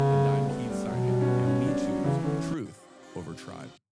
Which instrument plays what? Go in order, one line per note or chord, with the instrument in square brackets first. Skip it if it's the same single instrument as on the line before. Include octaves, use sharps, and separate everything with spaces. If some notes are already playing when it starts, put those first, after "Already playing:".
Already playing: [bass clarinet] C#3 [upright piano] B3 C#4
[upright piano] A3
G3
B3
A3
G3
[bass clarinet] B2 [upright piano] F#3
[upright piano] G3
C#4
B3
C#4
D4
F#3
[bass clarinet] C#3 [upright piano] E3
[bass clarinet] D3 [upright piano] C#4